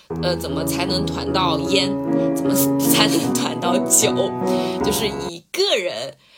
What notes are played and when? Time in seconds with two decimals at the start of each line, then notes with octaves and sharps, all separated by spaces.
0.10 E2
0.49 C#3 E3
0.88 E2
1.27 C#3 E3
1.66 C#3
2.05 E3 A#3 C#4
2.45 C#3
2.83 E3 A#3 C#4
3.23 B2
3.63 F#3 B3 E4
4.02 B2
4.41 F#3 B3 E4
4.81 C#2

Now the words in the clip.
呃，怎么才能团到烟？怎么 才能团到酒？就是以个人